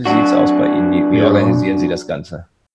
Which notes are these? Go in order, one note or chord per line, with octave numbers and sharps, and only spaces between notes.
F#3 D4 F#4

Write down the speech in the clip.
Wie sieht's aus bei Ihnen? Wie, wie ja, organisieren Sie das Ganze?